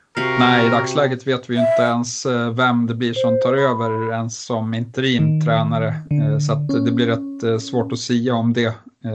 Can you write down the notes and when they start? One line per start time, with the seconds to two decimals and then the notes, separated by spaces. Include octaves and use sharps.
0.17 C3 F#4 A#4 F5
1.57 E5
3.16 C5
3.58 B5
5.19 D#3
6.11 D3
6.69 C#4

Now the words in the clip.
Nej, i dagsläget vet vi ju inte ens eh, vem det blir som tar över ens som interimtränare. Eh, så att det blir rätt eh, svårt att säga om det